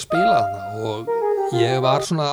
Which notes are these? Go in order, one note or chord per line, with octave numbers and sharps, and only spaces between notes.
D#5
F5
A#4
G#4
G4
F4
G4
D#5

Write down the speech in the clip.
að spila þarna og ég var svona